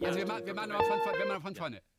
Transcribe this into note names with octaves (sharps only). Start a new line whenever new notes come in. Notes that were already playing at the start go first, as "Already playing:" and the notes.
F4 A#4 C#5
A#4 A5
C5